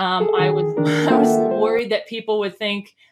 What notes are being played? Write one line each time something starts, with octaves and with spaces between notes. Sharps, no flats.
G#4 A4
D#3 G#4
D#3 D4 A#4
A#3 F4 A4 E5 F#5 G5
C5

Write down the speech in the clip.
Um, I was I was worried that people would think